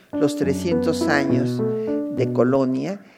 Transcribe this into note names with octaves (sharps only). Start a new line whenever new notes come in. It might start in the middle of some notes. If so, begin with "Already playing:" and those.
D4
F#2
B3
E4
B2
A3
D4
B2